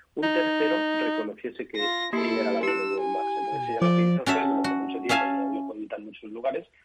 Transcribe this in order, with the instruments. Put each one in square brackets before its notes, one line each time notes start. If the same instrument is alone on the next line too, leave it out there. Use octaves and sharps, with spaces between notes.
[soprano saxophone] D#4
[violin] F4 A#6
[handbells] A#3 G4 C7 [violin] E4 A4
[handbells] E4 G4 [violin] E6
[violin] G#5
[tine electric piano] F3 [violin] D5 [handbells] D6
[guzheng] C#4 F#4 A4 E5
F#4
C#4 E5 F5 G#5 A5